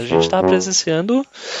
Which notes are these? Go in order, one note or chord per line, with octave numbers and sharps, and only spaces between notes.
E2
F#2